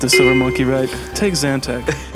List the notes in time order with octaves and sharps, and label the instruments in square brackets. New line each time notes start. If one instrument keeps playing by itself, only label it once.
[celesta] F#4 C7 D#7 F#7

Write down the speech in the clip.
the silver monkey right, take Zantac.